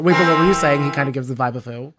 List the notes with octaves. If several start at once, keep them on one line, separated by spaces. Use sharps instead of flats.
E3 C4 A#4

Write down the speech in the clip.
Wait, but what were you saying? He kind of gives the vibe of who?